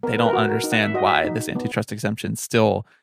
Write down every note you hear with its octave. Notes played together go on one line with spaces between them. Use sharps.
B3 A#4
B4
A#4
F#4
A#4
D#4
F#5
E5
F#4 D#5
E5
D#4
B3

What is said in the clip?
they don't understand why this antitrust exemption still